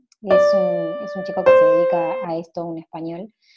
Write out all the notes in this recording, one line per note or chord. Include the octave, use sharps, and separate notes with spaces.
D5
C5